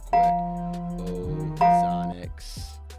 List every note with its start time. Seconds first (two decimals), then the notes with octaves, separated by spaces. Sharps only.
0.13 F3 F5 A#5
1.24 D#3
1.61 F3 F5 A#5